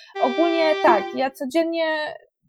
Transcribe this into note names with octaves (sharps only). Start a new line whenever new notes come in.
G4
F4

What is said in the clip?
Ogólnie tak, ja codziennie